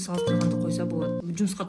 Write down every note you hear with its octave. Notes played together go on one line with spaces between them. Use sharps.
A#4
A#2 F3 A#3 D4 C5
C5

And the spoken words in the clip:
салыстырғанды қойса болады. Жұмысқа